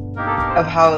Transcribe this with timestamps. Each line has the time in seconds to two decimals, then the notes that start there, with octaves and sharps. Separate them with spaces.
0.16 A#3 D#4 G4 A#4
0.26 A4
0.38 A#4
0.49 C5